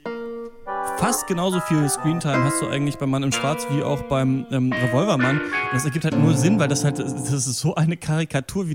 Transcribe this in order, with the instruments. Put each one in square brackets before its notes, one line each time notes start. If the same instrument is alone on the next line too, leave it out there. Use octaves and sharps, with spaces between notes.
[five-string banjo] A#3
[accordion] G3 C#4 B4 D5 G5
C4 D4 F#4 G#4 A4 C5
D5 A#5
D#5 G#5 B5 E6 F6
G4 D5 F#5
C3 B3 D#5 A5
[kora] E4 C5 D#5 F5
[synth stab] A#2 F5 F6 [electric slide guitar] A#3 [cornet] B4
[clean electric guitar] E4 D#5 C6
D4 F4 F#4 A#4 B4 D5
F#4 G#4 F#5 G#5
[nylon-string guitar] F2 A#2 D3 C4 C#4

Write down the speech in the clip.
fast genauso viel Screentime hast du eigentlich beim Mann im Schwarz wie auch beim ähm, Revolvermann. Und das ergibt halt nur Sinn, weil das halt, das ist so eine Karikatur, wie